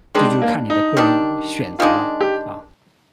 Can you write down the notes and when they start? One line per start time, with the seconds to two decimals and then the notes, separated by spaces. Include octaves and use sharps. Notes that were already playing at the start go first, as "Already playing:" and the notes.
0.15 D#3 G3 G#3 D4
0.42 A#3
0.70 D#4
0.97 D#3 G3 D4
1.79 D#3 G#3 D4 F4
2.21 G4